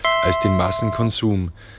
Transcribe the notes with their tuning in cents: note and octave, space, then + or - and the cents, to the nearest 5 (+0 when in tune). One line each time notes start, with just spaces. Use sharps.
E5 +0 C6 +0